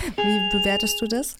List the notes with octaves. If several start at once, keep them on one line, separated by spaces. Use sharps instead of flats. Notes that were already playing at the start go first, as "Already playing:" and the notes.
G#4 F7